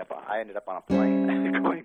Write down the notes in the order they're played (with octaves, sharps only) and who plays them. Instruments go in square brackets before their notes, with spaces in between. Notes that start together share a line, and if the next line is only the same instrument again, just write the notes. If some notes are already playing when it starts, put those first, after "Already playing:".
[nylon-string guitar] G3 C#4 C5 E5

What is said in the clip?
up I ended up on a plane going